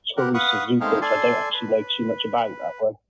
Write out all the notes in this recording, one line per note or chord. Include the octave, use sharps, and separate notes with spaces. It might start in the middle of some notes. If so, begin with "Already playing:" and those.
G4 A#4 F#5
B4 F5 F#5 C#6 D#6
G#3 A3 C4 D#4 G#4 F5
A4 D5 G#5 C6
B4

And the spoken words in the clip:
Toru Suzuki, which I don't actually know too much about that one.